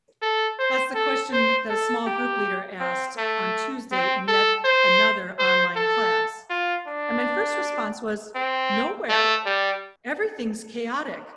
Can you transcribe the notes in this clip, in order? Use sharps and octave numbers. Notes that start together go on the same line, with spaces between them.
A4
C5
A4
C5
A4
G4
C4
A3
C4
A4
C5
C5
A4
F4
D4
C4
A3
G3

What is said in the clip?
That's the question that a small group leader asked on Tuesday in yet another online class. And my first response was nowhere. Everything's chaotic.